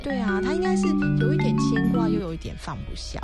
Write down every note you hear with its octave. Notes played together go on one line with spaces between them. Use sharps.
G3
F#4
F#4
G3
D4
D3
F#4
A3
C#4
F#3
E4